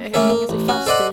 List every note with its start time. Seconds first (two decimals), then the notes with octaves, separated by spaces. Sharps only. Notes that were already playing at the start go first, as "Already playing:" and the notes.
0.14 A3 A#3 C#4 A4
0.30 A#3
0.49 A1
0.68 C#4 F#4
0.86 A4 C5 D5 D#5 F#5